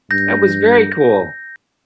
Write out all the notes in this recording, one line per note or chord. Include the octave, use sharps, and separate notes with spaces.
G2 G6 A#6